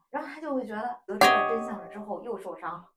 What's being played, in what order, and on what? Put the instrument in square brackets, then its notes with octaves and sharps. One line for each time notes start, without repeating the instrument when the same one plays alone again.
[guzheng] G4 C#5 D#5 [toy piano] F#5